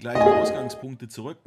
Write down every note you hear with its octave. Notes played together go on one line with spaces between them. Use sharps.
D#5
G#5
G#4
D#5